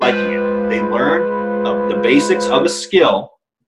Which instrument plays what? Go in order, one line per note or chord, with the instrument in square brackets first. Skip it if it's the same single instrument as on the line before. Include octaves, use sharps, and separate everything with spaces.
[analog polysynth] G#3 F4 B4 C5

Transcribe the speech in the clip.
Liking it. They learned the basics of a skill